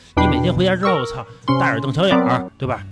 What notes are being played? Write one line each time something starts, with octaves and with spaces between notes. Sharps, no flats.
E2 B2 D4 G5 B5 C7
A#4 C#6 E6
C3 C#4 C6
F#3 B3 C4 A#4 D5 D6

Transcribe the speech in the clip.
你每天回家之后，我操，大眼瞪小眼儿，对吧？